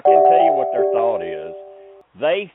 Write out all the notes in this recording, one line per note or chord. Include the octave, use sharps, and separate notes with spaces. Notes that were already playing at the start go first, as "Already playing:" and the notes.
G4 D5 F#5
E5
F#5
E5 G5
G4 D5